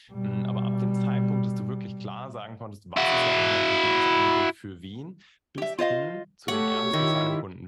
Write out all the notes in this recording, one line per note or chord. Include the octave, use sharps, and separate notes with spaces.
B2 G3
E4 F#4
G4 E5
F4 C5 D#5 F5
A3 F#4 G4 C#5 F#5
D#3 E4 F4 G4